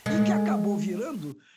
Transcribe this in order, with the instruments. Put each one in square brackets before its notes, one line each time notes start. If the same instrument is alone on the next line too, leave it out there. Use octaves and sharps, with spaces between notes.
[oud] G#3